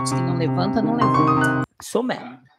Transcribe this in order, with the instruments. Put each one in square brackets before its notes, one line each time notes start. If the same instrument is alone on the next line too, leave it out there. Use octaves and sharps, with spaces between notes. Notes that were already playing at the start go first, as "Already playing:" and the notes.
Already playing: [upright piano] C3 C#6
C3
C3
C3
C3
D#3
C3 C6
C#6
D#3
D#6
C3 F#6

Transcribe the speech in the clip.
Diz que não levanta, não levanta. Sou mesmo.